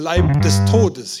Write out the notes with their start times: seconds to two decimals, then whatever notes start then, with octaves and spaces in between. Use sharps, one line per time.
0.17 F2
0.23 D#3
0.29 C#3
0.34 D3
0.40 G2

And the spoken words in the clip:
Leib des Todes?